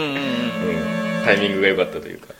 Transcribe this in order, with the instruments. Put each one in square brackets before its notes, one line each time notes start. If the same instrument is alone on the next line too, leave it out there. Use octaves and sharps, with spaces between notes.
[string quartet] F3 A3 C#5 D5